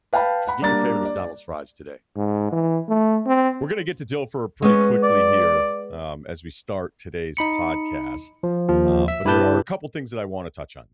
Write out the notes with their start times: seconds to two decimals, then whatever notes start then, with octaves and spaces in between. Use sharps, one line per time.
0.13 B4 F5 G5 A5 B5
0.48 F#5 B5
0.62 G3 A#3 D4 A#5 A6
1.05 D5
2.16 G#2
2.52 E3
2.88 A3
3.26 C4
4.62 G#3 B3 C#4
5.03 D5
7.37 D#4 B5 C#7
8.43 F3
8.69 D#2 F3 F4
9.08 E5
9.25 G2 E4 G4 B4 A5 G6